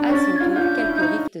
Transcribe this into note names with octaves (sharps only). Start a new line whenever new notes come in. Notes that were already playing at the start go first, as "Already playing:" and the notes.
Already playing: D4
C#4
A6
F4 G#6
G#6
F4 G6
E4
E4
D#4